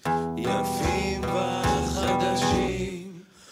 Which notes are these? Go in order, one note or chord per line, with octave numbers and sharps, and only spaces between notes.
E2
B2 G3
E2
B2 G3
E2
B2 G3
E2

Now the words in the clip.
יפים וחדשים